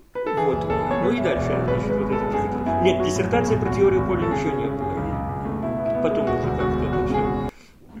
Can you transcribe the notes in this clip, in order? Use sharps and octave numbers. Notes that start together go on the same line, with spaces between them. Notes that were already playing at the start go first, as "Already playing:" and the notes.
B4
A4
E3 G#4
F#1
F#1 A4
B3 C#5
B2 B4
E2 E5
D5
E1
D5
F#3
G#1 B4
G#3
B4
G#3
A4
G#3
F#2 G#4
B3
F#2 E4
F#2
F#3 F#4
A2
B1 G#4
A2
G#1 F#4
F#2
G#1
G#1
A4
C#3 G#4
C#3
C#3
F#2
C#2
C#2
C#2
A3
B2 E4
B3
E4
B3
G#3
E1 F#4
D2
E1 F#4
E1
G#1 F#4
C#3 G#4
F#4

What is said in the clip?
Вот. Ну и дальше, значит, вот этим... Да. Нет, диссертация про теорию поля ничего не было. Потом уже как-то это все.